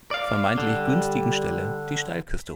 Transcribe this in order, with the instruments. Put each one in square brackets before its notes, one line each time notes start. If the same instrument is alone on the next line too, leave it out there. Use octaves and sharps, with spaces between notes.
[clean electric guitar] D5 F5
[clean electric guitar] D3 [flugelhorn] G3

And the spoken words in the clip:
vermeintlich günstigen Stelle die Steilküste